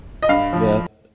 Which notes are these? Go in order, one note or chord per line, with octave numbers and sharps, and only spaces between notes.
D#5
G2 F5
F3